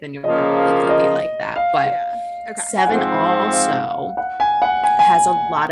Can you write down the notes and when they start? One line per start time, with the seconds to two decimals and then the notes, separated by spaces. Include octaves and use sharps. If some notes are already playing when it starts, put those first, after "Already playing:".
0.23 C#3 F3 A#3 D#5
0.89 D#5
1.56 F5
2.78 G#5
2.87 G#2 F3 C4 F#5
3.53 F5
4.17 F#5
4.40 G#5
4.62 F#5
4.83 G#5
4.99 G#5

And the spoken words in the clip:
then you're probably going to be like that but yeah. okay. seven also has a lot